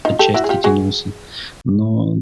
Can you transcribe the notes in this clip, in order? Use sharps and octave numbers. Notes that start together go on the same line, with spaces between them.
D#4 F4
G4 A4
E4 F#4
G#4
F4 G4
F#4 G#4